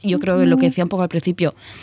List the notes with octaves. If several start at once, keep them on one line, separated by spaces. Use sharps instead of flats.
D4
C4